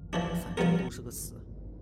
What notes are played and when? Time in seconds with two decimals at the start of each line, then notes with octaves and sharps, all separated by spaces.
0.13 E3 F3 D4
0.57 F3 G3 B3 A#4